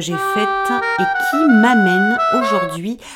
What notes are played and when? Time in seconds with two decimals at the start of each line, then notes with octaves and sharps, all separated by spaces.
0.12 G4
0.81 A#4
0.98 G5
1.15 F#5
1.33 E5
1.49 F#5
2.18 E5
2.41 C#5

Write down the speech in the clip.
j'ai faite et qui m'amène aujourd'hui